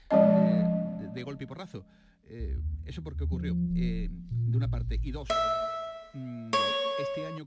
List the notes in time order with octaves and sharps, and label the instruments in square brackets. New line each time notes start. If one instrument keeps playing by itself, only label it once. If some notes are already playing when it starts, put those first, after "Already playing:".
[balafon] F3 G#3 C#4 D#5
[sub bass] C2
D#2
F3
D1
A#2
A1
G#1
[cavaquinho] E5
C#5